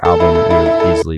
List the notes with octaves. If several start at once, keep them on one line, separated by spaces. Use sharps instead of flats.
A4
E4
A4
E4
E4
A4